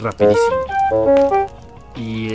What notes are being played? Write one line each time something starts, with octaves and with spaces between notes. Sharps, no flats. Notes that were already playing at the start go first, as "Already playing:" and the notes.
G#2
A#4
C5
G5
A2
C#4
G4